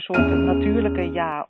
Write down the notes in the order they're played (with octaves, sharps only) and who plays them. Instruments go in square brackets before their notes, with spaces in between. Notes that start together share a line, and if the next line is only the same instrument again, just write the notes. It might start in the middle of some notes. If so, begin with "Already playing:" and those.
[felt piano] E2 C#4 E5 F6 D#7